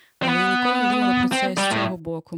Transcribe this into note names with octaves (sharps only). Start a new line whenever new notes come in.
C4
B3
C4
G3
A2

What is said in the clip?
Але я ніколи не думала про це з цього боку.